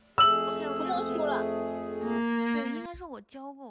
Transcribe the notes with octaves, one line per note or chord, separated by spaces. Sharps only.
F2 A3 G#4 E6 F#7
A#3